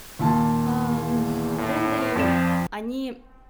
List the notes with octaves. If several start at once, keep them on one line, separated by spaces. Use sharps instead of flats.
D#2 A#2 A5
E2
A2
F2 F3 D5 E7